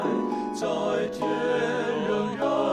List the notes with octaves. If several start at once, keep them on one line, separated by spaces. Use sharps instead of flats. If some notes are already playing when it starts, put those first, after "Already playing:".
G#3 A#3 B3 D4 F4 F#4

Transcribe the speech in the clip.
在天仍然